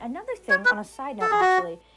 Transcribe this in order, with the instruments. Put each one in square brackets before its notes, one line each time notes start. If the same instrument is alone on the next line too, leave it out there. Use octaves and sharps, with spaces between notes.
[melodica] C#5
B4
A4
G#4
F#4